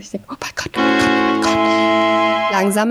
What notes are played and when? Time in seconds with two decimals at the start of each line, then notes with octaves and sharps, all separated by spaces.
0.77 A2 C#4 F#4 C5
1.44 E5 G#5 C6